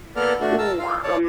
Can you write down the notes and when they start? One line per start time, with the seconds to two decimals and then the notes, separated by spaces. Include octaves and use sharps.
0.16 A#3 B3 A4 A#4 D5 F6
0.41 A3 D4 F#4
0.58 A#4 A5 E6
0.79 F4 F5
1.03 C#5 D5 A5